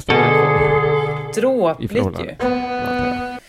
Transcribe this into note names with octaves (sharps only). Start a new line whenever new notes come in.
B2 D3 G#4 A4
B3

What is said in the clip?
Stannar han kvar dråpligt ju. Då antar jag.